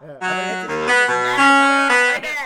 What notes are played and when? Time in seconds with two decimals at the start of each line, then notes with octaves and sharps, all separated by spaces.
0.22 F#3
0.67 D#2
0.88 B3
1.09 B2
1.38 C#4
1.90 B3